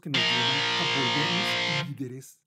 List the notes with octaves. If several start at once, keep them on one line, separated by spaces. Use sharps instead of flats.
F3 A#4